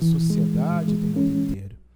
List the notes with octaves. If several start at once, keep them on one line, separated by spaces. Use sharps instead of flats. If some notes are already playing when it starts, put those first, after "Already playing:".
E3
G#3
G#3
G#3
C#4